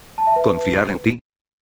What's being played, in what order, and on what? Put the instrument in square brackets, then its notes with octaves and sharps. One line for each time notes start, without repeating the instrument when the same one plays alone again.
[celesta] A5
E5
B4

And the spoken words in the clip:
¿Confiar en ti?